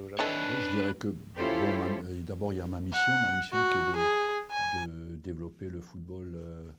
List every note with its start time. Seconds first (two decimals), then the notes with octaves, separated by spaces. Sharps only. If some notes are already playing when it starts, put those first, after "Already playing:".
0.19 D#3 E3 D4 A4 B4 C#5
1.37 C#4 E4 F4 G4 A4 C5
2.93 F#5
3.53 F#4
3.97 G#4
4.51 G#5